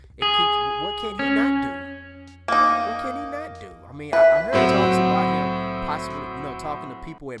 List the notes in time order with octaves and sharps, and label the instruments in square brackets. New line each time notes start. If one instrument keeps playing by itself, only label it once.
[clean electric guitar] G#4
C#4
[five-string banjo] A#3 D#4
[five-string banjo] B4 [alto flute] E5
[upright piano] A2 F#3 C4 F#4